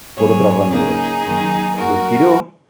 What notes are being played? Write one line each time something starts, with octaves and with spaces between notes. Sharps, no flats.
G#2 F#3 A#3 G#4 C#5
C#3 A#3 D#4 G#4
F#2 D#3 A#3
F#2 F#3 A#3 F#4 A#4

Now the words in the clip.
por otra ranura. Lo estiró